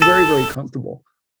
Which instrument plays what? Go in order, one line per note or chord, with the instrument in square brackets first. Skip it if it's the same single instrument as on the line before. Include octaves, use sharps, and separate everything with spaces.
[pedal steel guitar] A4